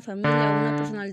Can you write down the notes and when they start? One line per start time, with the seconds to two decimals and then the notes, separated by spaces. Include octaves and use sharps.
0.24 D3 D4